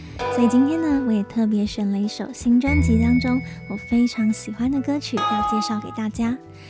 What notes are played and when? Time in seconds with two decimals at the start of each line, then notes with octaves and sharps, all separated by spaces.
0.19 G3 B3
2.67 E2 C#7
5.17 G#4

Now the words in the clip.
所以今天呢，我也特别选了一首新专辑当中我非常喜欢的歌曲，要介绍给大家。